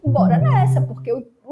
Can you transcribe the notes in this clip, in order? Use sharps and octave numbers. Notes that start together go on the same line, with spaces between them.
A#2
F#3
E3
C3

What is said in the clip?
Bora nessa, porque o,